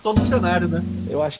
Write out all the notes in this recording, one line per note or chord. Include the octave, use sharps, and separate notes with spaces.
F#2 A#2 G#3 B3